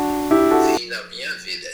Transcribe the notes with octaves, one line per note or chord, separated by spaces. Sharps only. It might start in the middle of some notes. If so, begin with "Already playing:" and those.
Already playing: D4 F#4
E4 G4
F#4 A4